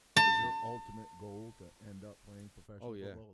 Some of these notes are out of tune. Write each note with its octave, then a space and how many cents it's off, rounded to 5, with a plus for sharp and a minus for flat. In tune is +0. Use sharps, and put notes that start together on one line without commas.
A5 +35